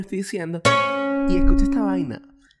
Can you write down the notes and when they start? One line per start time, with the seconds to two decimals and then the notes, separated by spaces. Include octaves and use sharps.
0.65 C#4 C#5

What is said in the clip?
estoy diciendo. Y escucha esta vaina.